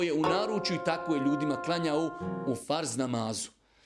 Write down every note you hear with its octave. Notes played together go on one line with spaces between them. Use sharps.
F#3 C#4 F4 F#4 A4 C5 C#5
C3 E3 F#3 A#4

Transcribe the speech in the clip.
je u naručju i tako je ljudima klanjao u farz namazu.